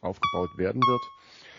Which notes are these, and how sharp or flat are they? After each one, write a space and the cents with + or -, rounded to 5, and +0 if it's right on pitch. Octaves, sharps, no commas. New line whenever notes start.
C#6 +40
C#6 -25